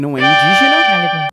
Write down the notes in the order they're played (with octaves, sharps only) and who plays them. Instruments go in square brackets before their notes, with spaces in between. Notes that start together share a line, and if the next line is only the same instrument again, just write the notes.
[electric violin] D5 G5